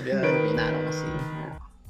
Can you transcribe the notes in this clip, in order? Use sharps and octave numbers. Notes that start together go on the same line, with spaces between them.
D#3 B4 D7